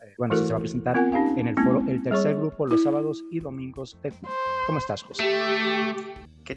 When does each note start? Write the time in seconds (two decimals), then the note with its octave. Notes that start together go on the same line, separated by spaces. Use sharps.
0.30 E3 A3 E4 F#4 A4 A#4
0.94 B3 C4 F4 A#4 F#5 G#5
1.12 C#4 D#4 G4 F5 G#5
1.57 G#3 A#3 C4 C#4 E4
2.11 G3 G#4 C#5 C#6
2.71 E4
4.27 C5
5.20 A3 G4